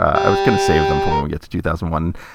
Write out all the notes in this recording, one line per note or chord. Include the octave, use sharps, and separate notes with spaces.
G3 G4
A#4